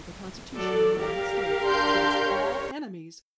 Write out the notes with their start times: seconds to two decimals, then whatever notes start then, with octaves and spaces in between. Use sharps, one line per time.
0.56 F#3 A4 D5
1.01 G4 A#4 F5
1.64 D4 C6 G6
2.26 C#5